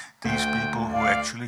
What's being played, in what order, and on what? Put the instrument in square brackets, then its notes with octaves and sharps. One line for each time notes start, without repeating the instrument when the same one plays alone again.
[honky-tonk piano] D2 [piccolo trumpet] G5
[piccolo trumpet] D5 [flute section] F5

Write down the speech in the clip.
these people who actually